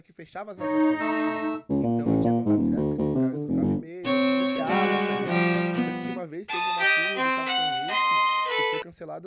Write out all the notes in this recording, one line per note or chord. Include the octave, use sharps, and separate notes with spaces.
D#4 C#5
A3 E6
C#2
A#2
A1
A#2
G#2
D#1
D2
D2
C3
D3
F1
G1
C4 C#5
G3 G#3 F#4
F3 G3 G4
B3
A5 D#6
G4 D#5
C4
F#5
D#5 C6
A4 B4